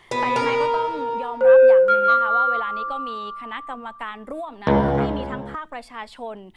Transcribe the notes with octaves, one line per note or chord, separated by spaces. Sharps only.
B3
A#4
C5
F6
D6
C#2